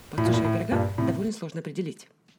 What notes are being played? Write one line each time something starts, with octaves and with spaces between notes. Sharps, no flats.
A2
A#2
A2
A2
G2 A#2
A2 C3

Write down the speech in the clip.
пастушьего пирога довольно сложно определить.